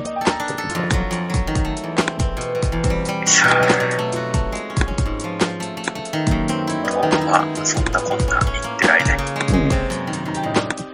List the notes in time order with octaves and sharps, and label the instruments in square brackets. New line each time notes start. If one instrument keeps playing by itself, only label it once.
[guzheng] A4
D4
A4
F2
F#3
F2
F#3
D#3
A3
E2
C4
C4
B2
B2
E2
G3
G3
F#4
B2
F#3
B2
A3
F#4
A3
G#3
C#4
C#4
G#2
F3
F3
A3
A3
A3
D#3
F#2
C4
E4
B3
D#3
E4
G#3
G#3
A2
B3
A2
C#4
C#4
A#3
A#3
C#3
C#3
G#3
G#3
C3
F#2
D#3
D#3
A2